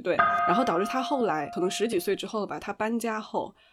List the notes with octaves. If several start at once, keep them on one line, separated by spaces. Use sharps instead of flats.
F5 D#6 G6